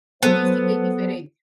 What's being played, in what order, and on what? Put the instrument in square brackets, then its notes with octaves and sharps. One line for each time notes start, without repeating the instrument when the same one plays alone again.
[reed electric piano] F#3 C5 [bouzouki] B3 A4